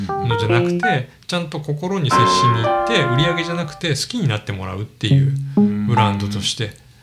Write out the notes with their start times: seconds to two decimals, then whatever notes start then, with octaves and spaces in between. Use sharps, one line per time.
0.09 G4
0.31 A#4
0.50 F3
0.83 F#5
2.11 G1 F#2 C6 E6
2.64 F4 D5 G5
5.11 C#3
5.57 G#3
5.97 A5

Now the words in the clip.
うんのじゃなくてちゃんと心に接しに行って売り上げじゃなくて好きになってもらうっていうブランドとして。